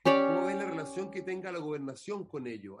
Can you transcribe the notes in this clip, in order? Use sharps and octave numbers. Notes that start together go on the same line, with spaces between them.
C#4 G4 C#5 D5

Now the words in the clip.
¿Cómo ve la relación que tenga la gobernación con ello?